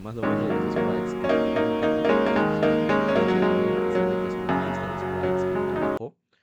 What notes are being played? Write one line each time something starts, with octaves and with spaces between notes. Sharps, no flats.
A#1 G#2 D#3 G#3 C#4
F#3 A#3
F#3 A#3
C#4
A#3 D#4
A#3 D#4
A#3 D#4
A#3
G#3 C#4
A#3
D#2 D#3 G#3
A#3 D#4
G#3 C#4
C#4
F#3 A#3
F#3
G#3
F#3
F#1 F#2 C#3
F#3
F#3
G#3
D#4
G#3 C#4